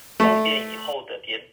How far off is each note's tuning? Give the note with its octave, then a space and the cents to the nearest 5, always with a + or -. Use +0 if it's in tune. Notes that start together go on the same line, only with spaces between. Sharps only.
A3 -10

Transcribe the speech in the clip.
方便以后的迭